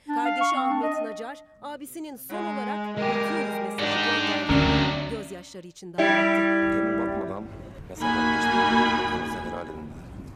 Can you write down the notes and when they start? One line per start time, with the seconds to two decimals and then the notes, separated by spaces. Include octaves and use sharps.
0.09 D4
0.25 F5
0.41 C#6
0.55 C4
0.70 D4
0.83 D#5
2.30 G#3
2.98 G#3 G4 A#4
3.79 G#2 D4 D#4
4.49 D2 C3 F#3 C#4 A#4
5.98 G3 E4
7.99 A#3 D#4 F#4 G#5 B5